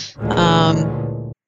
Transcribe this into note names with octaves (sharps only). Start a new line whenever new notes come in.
D2 A#2 D3 E3 G#3 C#4